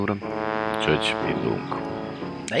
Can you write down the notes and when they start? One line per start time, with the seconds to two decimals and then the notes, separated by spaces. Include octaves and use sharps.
0.22 D#2 A2 D#3 G#3
1.21 E1 E2 C#3 F#3
1.70 A2
2.20 D2 C#3 F3 G#3 B3